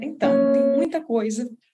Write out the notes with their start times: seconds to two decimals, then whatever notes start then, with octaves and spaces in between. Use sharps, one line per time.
0.23 A#3 C#4
0.47 A#3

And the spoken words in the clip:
Então, tem muita coisa